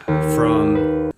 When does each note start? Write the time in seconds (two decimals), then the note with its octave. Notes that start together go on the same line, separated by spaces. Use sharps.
0.08 D#2
0.75 B4